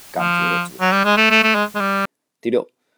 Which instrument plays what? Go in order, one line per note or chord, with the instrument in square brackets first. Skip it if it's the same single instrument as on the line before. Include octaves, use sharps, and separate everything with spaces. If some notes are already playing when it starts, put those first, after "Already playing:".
[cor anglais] F3
F#3
G3
G#3
A3
A3
A3
G#3
G#3
G3